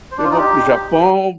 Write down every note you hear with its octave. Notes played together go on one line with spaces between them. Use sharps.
C5
D4
F4
D#4
G4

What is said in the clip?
eu vou para o Japão,